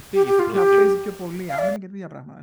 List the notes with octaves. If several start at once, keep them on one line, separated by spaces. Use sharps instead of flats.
G4
G4
F4
G4
F5
D5